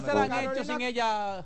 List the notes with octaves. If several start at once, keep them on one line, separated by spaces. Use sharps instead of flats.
G#2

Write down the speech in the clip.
se la han Carolina- hecho sin ella.